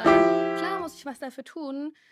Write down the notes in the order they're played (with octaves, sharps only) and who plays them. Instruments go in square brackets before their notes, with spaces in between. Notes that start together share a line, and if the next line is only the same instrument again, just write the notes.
[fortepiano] F3 E4 G4